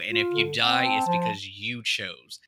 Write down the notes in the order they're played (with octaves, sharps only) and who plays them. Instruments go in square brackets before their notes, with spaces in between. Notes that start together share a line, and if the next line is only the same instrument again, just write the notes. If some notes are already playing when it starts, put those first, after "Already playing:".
[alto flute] F4
[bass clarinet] D3
[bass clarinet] C4 [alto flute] F#5
[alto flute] A5
[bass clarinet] F3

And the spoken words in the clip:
And if you die, it's because you chose.